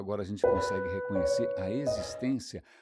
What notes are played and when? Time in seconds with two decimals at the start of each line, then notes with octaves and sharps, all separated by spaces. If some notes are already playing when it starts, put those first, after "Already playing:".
0.44 B4
1.15 C#5
1.87 D#5